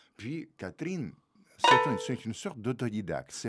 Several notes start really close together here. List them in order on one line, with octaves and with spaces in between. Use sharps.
A#5 B4 A4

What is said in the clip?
puis Catherine c'est une, une, sorte d'autodidacte.